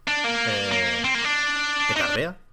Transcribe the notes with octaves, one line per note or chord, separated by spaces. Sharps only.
D4
A#3
A#3
C4
A#3
D4
D#4
D4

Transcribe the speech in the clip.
eh, petardea.